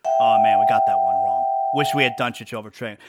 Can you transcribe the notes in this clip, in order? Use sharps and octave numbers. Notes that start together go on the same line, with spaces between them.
E5 F#5 G5